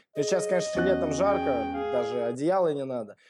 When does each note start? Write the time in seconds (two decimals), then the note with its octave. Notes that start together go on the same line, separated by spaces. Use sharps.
0.16 G#4 D#5
0.75 E2 C#4 F#4 F#6
1.27 G#4 G5
1.74 G#4 F5